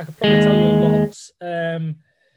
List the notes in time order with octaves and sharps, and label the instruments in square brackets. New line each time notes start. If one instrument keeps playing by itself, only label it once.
[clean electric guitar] D#2 G#3